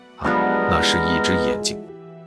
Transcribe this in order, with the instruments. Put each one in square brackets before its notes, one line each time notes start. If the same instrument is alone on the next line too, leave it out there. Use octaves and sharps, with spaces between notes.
[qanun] F3 G3 D4 [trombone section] G#3 [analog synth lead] B3 [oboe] A#4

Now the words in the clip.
啊！那是一只眼睛，